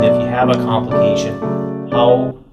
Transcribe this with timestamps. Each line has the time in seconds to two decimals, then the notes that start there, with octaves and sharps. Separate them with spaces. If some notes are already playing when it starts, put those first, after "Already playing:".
Already playing: B2 F#3 A3 D5
0.41 B2 F#3 A3
0.91 C#3 F#3 A3 D5
1.42 C#3 F#3 A3
1.92 C3 F3 G#3 D5
2.08 D#5